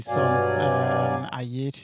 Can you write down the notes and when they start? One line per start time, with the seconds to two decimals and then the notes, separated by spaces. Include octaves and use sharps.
0.08 G2 B2 F#3 D5 F5 G#5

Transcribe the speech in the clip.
som eh, eier